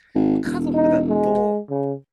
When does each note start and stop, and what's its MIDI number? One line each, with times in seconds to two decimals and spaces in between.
0.15 0.39 32
0.46 1.42 28
0.74 1.01 63
1.09 1.60 56
1.70 1.93 49